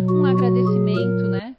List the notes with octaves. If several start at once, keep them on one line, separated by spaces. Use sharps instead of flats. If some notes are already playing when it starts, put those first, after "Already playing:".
Already playing: B2 F#3
F#4
F#4
G#4
A#2 F#3 A#4